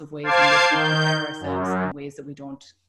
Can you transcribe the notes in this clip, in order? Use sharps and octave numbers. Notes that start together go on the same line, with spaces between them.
C5 F5 A5 D6 G#6 C7
D#3 G6
F#2